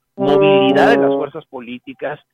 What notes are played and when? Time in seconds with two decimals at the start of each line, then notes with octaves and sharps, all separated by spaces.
0.19 G3
0.70 C#3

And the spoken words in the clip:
movilidad de las fuerzas políticas.